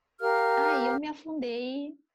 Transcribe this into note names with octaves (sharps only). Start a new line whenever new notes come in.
G4 A#4 F5 F6